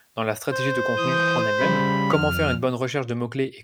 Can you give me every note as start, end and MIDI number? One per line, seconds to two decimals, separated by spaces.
0.52 2.11 72
0.97 1.40 52
0.97 1.40 87
0.97 1.40 91
1.59 2.12 49
1.59 2.12 55
1.59 2.12 83
2.12 2.53 41
2.12 2.53 89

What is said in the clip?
dans la stratégie de contenu en elle-même, comment faire une bonne recherche de mots-clés et